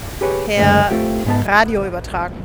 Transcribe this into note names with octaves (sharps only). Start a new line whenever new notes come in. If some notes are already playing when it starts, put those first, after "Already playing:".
G4 G#4 B4 C#5
C#2 F#2 D3 G#3 A3 C4
A3 C4 F4 G4
G#2 B3 A5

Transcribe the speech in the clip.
per Radio übertragen.